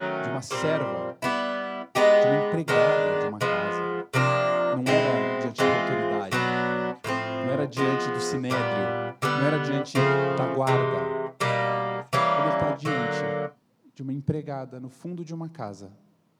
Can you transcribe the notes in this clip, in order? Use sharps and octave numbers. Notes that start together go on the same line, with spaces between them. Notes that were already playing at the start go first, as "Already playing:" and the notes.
Already playing: D#3 F#3 A3 C#4
A#2 G3 C4
G3 B3 E4
G#3 B3 D#4 G4
D#3 G#3 B3 D4
F3 G#3 B3
C3 F3 A#3 D4
B2 G#3 C4 E4
E3 G#3 C4 F4
B2 F#3 B3 D4
A2 F3 A3 C4
F3 G#3 B3
A#2 G3 B3
D3 G3 B3
C#3 F3 A3 C4
C3 E3 G#3
B2 G3 A#3 D#4
E3 G3 A#3 C#4
D3 F#3 A#3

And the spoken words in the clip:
de uma serva, de uma empregada de uma casa, não era diante da autoridade, não era diante do sinédrio, não era diante da guarda. Quando ele está diante de uma empregada no fundo de uma casa,